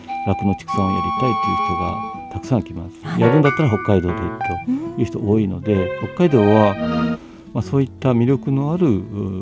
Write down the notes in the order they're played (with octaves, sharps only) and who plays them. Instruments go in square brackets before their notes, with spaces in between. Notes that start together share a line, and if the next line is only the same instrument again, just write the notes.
[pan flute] G5
[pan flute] G5 [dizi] C#6
[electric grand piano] F#4 A#4 B4 C#5 D5 A5
D6 F#6 C7 C#7
A2
G5 D7
[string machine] C5
D#5 G5
E2 A#3 D#5 D#6 F6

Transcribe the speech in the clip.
酪農畜産をやりたいという人がたくさん来ます、はい、やるんだったら北海道でという人多いので北海道はまあ、そういった魅力のある